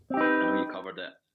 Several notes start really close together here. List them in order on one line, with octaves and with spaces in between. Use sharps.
C4 G4 D#4 B4